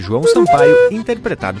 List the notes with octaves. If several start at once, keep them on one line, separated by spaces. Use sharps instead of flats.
A#4
F4
F5
B4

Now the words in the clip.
João Sampaio, interpretado